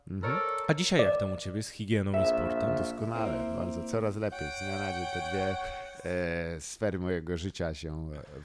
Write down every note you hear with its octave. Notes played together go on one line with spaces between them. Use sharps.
A4 A#4 C#5 D5
D5
A#1 E5
A#3 C4 E4 A#4 C5 E5
C#5 F#5 G5